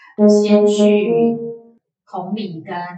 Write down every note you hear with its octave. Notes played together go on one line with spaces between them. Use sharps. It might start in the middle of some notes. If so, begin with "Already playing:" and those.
G#3
G#3
G#3
A#3